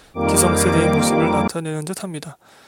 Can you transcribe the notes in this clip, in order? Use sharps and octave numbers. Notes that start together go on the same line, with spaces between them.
F2 D#3 G3 A#3 D6